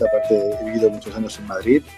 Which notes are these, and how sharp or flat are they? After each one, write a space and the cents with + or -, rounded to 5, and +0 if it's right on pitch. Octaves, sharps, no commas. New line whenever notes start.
E5 -30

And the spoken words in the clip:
Aparte, he vivido muchos años en Madrid.